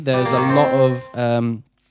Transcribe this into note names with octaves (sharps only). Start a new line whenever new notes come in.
G3
A#3
D#3
C4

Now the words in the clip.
There's a lot of um,